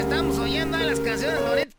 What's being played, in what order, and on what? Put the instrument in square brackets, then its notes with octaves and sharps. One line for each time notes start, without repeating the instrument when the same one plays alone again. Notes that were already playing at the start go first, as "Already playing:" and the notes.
Already playing: [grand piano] D2 C#3 G3 A#4
A#4
A#4
C#5
A#4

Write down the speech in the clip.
estamos oyendo las canciones bonitas